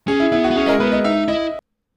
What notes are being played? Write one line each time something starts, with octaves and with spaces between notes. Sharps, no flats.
C#4 G#4
E4
B3 E4
F#4
B3
C#4 G#4
A#4
B3 B4
D#5
D#4 E5
E4 D#5